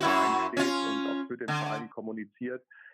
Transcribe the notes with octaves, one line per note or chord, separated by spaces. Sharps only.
F#2 E4 F#4
C#4 F4
D3